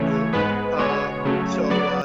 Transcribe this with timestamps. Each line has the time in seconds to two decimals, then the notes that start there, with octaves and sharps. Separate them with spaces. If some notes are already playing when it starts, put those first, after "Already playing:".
Already playing: C#3 E3 A3 C#5
0.33 G#2 G#3 B3 B4
0.79 B2 G#3 B3 C#5
1.25 C#3 F#3 A3
1.70 F#3 B3 D5